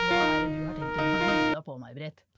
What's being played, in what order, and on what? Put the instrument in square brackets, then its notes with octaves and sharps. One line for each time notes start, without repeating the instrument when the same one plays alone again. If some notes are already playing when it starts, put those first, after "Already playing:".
Already playing: [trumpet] A#4
[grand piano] F4
D#4
[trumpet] A#4
[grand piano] D#4
D#4
F4
D#4